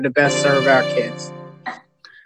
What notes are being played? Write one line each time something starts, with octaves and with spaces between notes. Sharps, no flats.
D3 F3 C4 G4 D5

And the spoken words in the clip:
to best serve our kids?